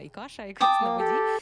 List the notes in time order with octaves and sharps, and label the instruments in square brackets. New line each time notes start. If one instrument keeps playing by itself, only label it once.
[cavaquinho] G5 D6 D#6 [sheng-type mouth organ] A5
[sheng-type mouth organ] A#3
G4 A4